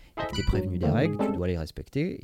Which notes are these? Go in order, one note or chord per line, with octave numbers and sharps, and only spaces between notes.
E4 G#4 A4 C5 D#5 E5
C#2 B5 F#6 D7
G2 F#3
D3 D#3 A3 A#3 C4
G#2 G#4
G3 G#3 C4 C#4 A4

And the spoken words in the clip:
et que tu es prévenu des règles, tu dois les respecter.